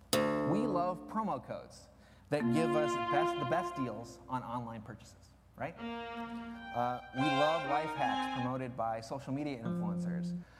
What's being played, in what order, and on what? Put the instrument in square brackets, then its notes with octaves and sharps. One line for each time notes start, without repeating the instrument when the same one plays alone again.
[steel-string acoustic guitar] D2
[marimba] A#3 [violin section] F4
[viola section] A#3
G5
C5 F5 G5
D#4 A#4
C4 G#5
[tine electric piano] F3